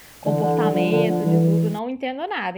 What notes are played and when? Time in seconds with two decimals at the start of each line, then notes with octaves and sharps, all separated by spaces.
0.25 D3 E3
0.42 D3
0.58 G3
0.74 D3 F3
0.92 D3
1.07 D3
1.24 E3 G3
1.41 G3